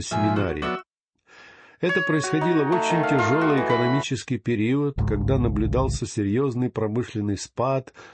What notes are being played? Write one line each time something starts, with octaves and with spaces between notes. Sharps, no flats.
A#2 F3 E5 G#5
F#4
F#3 B3 F#4 D5 E5 E6
C#5
F#4
D#4
A3
D#3
F5
F4
F#4
E3
B5
G#1 C#2 G#2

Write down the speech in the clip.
семинарии. Это происходило в очень тяжелый экономический период, когда наблюдался серьезный промышленный спад,